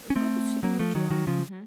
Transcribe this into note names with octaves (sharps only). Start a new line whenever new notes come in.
C#4
A3 C4
F#3 A#3
F3 A3
D#3 F#3
D#3 F#3
C#3 F3